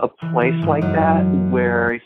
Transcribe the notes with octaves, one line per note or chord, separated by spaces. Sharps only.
E3
E3
G#2 G#3
F#2 F#3